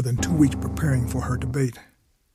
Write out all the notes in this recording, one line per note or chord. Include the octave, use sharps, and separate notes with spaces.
D#2 G#2 G3 C4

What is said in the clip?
than two weeks preparing for her debate.